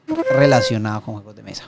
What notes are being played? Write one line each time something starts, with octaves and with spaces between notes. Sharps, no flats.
D#4
E4
C5